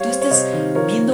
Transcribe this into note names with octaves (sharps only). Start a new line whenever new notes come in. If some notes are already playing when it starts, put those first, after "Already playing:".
Already playing: G3 C#5 F5
C4
C#5
C3 C5 D#5
D#3
F3 A#4 C#5